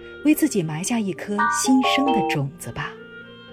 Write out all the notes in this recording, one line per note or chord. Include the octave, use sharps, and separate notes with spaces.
A#5 B5 D6 F#6 G6 A#6
G#4 G#5
G#4 D5 F5 G5 C#6
E4 A#4 G5 A#5 E7 G7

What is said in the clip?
为自己埋下一颗新生的种子吧。